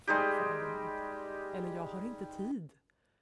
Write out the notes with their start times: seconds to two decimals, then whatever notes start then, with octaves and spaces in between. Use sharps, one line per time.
0.07 G3 G#3 D#4 G4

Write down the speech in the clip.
för, för argument. Eller jag har inte tid.